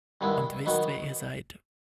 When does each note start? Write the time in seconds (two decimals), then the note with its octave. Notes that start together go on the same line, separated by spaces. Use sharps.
0.21 G2 D#3 G#3 B3 E4
0.66 D#3 F#3 B3 D#4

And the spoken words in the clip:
und wisst, wer ihr seid